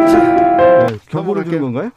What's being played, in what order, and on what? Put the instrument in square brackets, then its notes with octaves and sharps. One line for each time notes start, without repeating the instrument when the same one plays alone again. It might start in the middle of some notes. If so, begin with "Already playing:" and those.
Already playing: [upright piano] E4 G4
F4
F4
C5